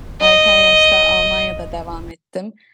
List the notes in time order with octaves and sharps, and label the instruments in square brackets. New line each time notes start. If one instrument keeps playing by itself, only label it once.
[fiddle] D#5